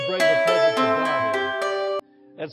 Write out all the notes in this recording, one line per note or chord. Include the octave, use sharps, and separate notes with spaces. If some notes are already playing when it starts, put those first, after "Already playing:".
Already playing: C#5
E4
A4
C4
E4
G4
D5